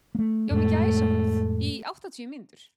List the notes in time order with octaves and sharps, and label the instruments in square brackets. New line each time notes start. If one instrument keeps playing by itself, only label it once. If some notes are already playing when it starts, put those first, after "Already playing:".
[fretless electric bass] A3 A#3
[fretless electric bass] F2 A2 G#3 [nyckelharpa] A3